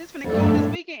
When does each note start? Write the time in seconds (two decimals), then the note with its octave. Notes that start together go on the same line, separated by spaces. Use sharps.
0.24 F2 A3 D4 A4
0.34 G2
0.44 F2
0.54 A2